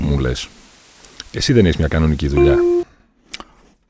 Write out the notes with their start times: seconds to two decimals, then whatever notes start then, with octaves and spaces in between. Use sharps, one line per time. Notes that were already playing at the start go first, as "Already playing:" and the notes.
2.37 F4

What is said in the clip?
μου λες. Εσύ δεν έχεις μια κανονική δουλειά.